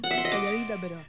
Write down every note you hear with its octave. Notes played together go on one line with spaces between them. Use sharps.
F#5
E5
C6
D#5
D6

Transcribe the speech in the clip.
calladita, pero...